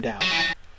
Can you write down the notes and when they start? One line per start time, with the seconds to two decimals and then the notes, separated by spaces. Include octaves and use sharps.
0.21 F#3
0.31 E3